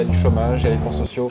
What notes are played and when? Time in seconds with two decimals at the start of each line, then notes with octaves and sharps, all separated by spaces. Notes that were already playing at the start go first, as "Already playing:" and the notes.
Already playing: F3
0.09 F2
0.27 D2
0.45 D3
0.63 D2
0.81 D2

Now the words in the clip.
a du chômage, il y a les plans sociaux.